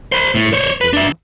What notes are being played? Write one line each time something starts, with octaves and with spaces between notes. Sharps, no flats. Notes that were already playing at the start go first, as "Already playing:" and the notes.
C5 B5
A2
C5 C#5
B4
D4 E5